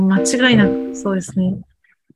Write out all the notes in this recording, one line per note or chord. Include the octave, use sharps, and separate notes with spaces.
C4 E4 A#4 D5
C4 E4 A#4 D5